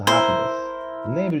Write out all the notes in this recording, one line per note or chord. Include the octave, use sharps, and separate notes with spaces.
E4 A#4 C5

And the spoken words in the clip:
rápidas. Lembre